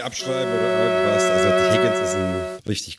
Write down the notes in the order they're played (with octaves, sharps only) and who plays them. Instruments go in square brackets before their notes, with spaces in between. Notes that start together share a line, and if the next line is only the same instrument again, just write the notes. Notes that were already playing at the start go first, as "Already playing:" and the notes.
[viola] F#3 E5